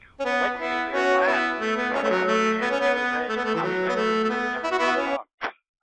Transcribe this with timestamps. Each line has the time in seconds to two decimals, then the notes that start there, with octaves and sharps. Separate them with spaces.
0.20 C#4
0.25 B3
0.59 B3 E4
0.92 C#4 F#4
1.26 B3 E4
1.60 A3
1.77 B3
1.94 C#4
2.03 A3
2.11 F#3
2.27 A3
2.61 B3
2.71 C#4
2.80 B3
2.95 B3
3.29 A3
3.37 B3
3.44 A3
3.55 E3
3.62 F#3
3.89 B3
3.96 A3
4.24 A3
4.29 B3
4.64 E4
4.72 F#4
4.79 B3 E4
4.96 C#4